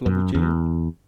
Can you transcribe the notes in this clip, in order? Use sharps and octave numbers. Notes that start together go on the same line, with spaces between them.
F#2
E2